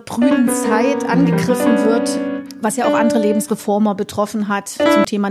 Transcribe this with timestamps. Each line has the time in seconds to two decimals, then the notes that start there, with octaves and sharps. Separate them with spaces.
0.22 D4
0.31 C#4
0.47 B3
0.64 A#3
1.25 A#3
1.32 G3
1.49 B3
1.60 D4
1.66 C#4
2.84 D4
4.80 D4
4.86 E4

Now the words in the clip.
brüden Zeit mhm. angegriffen wird was ja auch andere Lebensreformer betroffen hat zum Thema